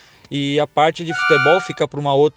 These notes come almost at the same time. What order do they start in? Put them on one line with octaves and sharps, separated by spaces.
F#5 F6 D6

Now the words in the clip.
e a parte de futebol fica para um